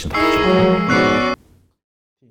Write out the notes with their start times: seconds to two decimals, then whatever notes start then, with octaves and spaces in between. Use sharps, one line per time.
0.14 D#4 E4 G#4 A#4 C#6 E6 C7
0.44 F3 F#3 G#3
0.89 G#2 B3 C#4 F#4 D5 C#6 F#6 C7